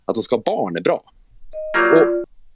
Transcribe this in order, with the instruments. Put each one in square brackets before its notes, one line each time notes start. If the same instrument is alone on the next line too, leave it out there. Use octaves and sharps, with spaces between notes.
[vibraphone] D#5
[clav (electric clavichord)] F#3 G3 A#3 [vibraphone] F4 D5